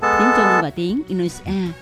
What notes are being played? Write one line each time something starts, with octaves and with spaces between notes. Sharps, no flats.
G#3 B3 A4 A5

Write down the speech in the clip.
tiếng Trung và tiếng Indonesia,